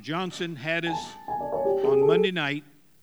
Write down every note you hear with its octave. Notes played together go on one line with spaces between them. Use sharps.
G#5
A5
G#5
D5
C#5
G4
G#4
A4